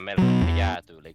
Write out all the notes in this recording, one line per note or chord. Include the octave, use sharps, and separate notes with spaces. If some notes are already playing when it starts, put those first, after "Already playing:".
B2 F#3
E2